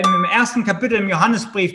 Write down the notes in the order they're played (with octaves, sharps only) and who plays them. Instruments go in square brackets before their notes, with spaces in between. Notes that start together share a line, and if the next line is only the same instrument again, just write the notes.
[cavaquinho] D6